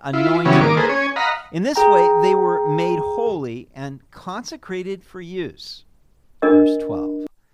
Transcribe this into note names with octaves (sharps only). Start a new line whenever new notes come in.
E4 F4
C#3 E3 F#3 G3 B3 C#4
D#3 A#3 D6
A#3 G#4 A4 B4 C5
C#4 C#5 G#5
D#5 F5 F#5 A#5 B5
G#4 G5 A#5
D4 A#4 D#5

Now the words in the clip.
anointed. In this way, they were made holy and consecrated for use. Verse 12